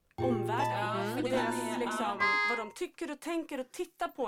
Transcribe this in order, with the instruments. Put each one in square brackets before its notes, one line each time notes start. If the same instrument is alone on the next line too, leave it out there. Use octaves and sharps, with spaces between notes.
[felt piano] A#2 [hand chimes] G4 G#4 G5
[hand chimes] D#5 [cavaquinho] A5 B5
[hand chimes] A#3 B3 F#4 [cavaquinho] D#4 B4 A5
[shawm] G#4 [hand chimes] A#5 C7 [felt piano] C6